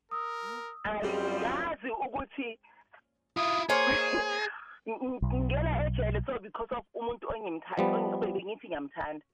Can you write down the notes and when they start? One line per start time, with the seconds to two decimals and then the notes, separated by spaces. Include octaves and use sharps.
0.11 A#4 D#6 E6
1.02 F#2 G3 C4 F4 C6
3.37 E4 F4 D#6
3.69 A#3 G#4 C5 C#5 G#5
5.22 B1
7.78 F3 G3 B3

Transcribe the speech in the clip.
yo. ayingazi ukuthi ng- ngingena ejele so because of umuntu ongimthanda ong- bengithi ngiyamthanda.